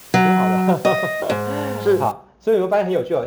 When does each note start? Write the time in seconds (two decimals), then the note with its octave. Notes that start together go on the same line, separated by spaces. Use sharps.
0.14 F#3
0.85 D#5
1.30 G#2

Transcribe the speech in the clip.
挺好的。是好，所以你会发现很有趣哦。